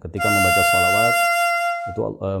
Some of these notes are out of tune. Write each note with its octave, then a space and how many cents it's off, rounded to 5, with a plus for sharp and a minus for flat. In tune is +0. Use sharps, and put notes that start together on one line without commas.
F5 -20